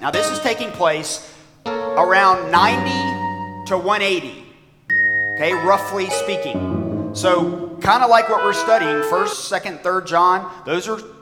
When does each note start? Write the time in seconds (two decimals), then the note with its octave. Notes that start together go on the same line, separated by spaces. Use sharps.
0.13 D#4
1.66 A#3 A4 A#4 C#5
2.56 G2 F#3 A#5
4.90 G#2 A#6
5.51 B5 E6 A6
6.09 A#4 C#5 G#5
6.54 F#2
6.70 A1
6.92 G#2
7.23 E4
7.38 F3
8.19 E5
8.37 B4
8.53 E4
8.70 G5
8.84 A4
9.15 G#4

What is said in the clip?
Now, this is taking place around 90 to 180, okay, roughly speaking. So, kind of like what we're studying, 1st, 2nd, 3rd John, those are